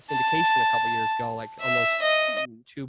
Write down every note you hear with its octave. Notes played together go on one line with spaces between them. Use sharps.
A5
E5
D#5